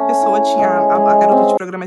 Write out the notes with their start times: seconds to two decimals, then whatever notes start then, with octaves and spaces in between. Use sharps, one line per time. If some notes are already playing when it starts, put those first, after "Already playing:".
Already playing: A3 C#4
0.22 E4
0.59 G#3
0.95 G#3
1.32 C4